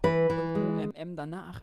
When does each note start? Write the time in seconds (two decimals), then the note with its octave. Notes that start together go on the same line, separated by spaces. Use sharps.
0.04 E3 B4
0.30 E3
0.55 G#3